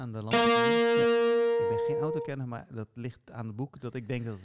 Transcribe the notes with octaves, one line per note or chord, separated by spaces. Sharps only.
A#4 F5